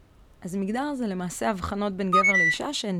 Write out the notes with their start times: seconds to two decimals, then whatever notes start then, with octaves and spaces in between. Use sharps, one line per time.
2.13 D#6
2.23 C#7
2.33 B6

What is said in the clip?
אז מגדר זה למעשה הבחנות בין גבר לאישה שהן